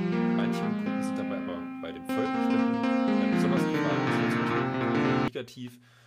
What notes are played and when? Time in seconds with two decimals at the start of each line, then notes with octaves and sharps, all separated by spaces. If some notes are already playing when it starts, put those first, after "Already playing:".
Already playing: F3 G3
0.12 A#3
0.53 A#3
0.63 G#3
0.86 C4
2.09 C4
2.25 C4
2.34 A#3
2.50 C4
2.59 A#3
2.74 A#3
2.83 C4
3.08 G#3
3.33 F3
3.57 D#3
3.74 D3
3.90 C3
4.07 A#2
4.50 A#2
4.56 C3
4.74 C3
4.81 A#2
4.95 D3
5.05 C3